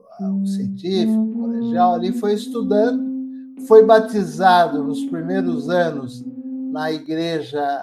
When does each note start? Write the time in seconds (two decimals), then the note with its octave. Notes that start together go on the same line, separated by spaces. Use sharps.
0.20 G3
0.95 A3
1.33 A#3
2.08 B3
2.46 C4
3.58 C4
3.96 B3
4.33 A#3
4.71 C#4
5.09 C4
5.46 B3
6.22 C4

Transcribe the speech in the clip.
científico, colegial, ali foi estudando foi batizado nos primeiros anos na igreja